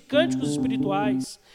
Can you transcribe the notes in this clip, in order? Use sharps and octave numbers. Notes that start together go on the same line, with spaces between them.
C3
C3
D3
C3
D3
C3